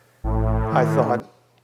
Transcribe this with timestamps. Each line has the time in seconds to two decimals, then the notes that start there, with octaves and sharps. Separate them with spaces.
0.24 A1 A2
0.72 D#3